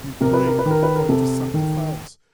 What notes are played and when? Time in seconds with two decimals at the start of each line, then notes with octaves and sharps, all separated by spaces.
0.21 C3 A#4
0.33 B4
0.46 A#4
0.58 B4
0.66 D#3 A#4
0.83 B4
0.95 A#4
1.09 C3 A4
1.54 D#3